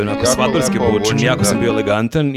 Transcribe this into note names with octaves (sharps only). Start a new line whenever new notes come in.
C#4
A#3
A3
A#3
G3
A3
C#3
E3
G3
C#4
C#4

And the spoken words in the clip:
onako Jako svadbarski obučen, obučen, jako da. sam bio elegantan